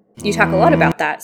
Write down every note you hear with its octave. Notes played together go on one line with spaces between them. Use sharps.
E2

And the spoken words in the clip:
you talk a lot about that.